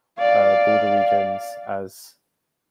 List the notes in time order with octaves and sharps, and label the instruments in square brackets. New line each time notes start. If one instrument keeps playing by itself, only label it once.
[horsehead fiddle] D5 F5